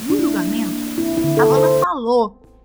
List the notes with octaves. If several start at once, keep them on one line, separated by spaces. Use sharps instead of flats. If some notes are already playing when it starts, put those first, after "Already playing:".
D4
A#3 E4
A#3
A#3
C4 E4
E4
D3
A4
D3
C5